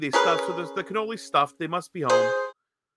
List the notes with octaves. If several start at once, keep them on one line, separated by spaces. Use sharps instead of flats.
C#4 G#4 A#4 B4
G#4 C5